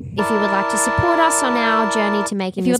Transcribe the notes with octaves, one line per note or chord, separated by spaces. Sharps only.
E4 A#4 D5 A5